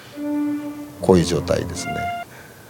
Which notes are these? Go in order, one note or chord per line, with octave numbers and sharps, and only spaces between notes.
D4
F2
F5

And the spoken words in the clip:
こういう状態ですね